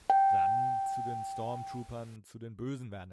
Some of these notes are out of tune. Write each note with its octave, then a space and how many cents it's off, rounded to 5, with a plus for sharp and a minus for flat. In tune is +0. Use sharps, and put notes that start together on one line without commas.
G5 -5